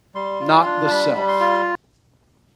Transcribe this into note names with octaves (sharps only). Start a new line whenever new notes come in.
G3 C6
F4
D4
A5
G3 B5
G3
C6
F4